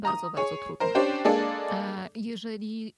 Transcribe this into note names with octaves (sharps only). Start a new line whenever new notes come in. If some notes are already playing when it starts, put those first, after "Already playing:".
A#5 D#6
G#4 C#5
A#4 C5
C#4 D4 G4 C5
G#3 A#3 D4 G#4 A4 D5